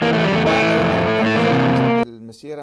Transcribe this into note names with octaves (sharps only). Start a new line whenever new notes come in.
E3 A#3
E2 A3
G3
E2 A3
E3 A3
E3
F2
A2
A2
A2 A3
E3 A#3
C3
F2